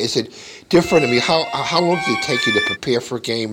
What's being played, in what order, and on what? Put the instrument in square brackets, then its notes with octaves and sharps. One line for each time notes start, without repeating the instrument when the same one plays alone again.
[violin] F5 E6
F5 A#5
G5 C#6
D6 A6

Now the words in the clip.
Is it different? I mean, how how long does it take you to prepare for a game?